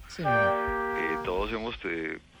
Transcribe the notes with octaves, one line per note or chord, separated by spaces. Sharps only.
A#3 G4 D5 G5